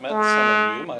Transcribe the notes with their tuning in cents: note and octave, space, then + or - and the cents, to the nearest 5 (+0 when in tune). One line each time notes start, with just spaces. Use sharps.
G#3 +40